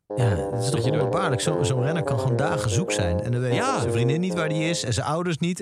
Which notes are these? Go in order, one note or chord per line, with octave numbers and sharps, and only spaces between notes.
G#2
G2
G#2
G2
G2
A#2
G#2
G2
G#2
G2
F2
G2
C#3
C3
A#2
G#2
A#2
G#2
G2
G#2
A#2
G#2